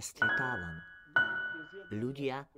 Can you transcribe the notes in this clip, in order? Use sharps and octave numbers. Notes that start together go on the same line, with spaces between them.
F#6
G#6
F#6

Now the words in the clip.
stretávam, ľudia